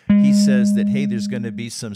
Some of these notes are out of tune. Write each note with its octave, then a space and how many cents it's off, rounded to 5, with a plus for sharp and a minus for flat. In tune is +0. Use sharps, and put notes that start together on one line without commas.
G#3 -30